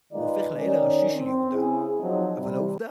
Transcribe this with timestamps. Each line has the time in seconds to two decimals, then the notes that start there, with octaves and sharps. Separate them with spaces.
0.12 D#3 G#3 D#4 F4 B4 D5
0.55 D#3 C#4 D5
1.16 C4
1.51 C#3 C4 E4 G#4
2.00 F3 F#3 C4 D#4
2.38 C3 G3